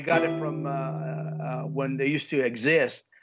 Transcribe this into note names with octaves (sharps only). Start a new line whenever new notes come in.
D#2 E4 B4 E5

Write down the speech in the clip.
got it from uh, uh, when they used to exist,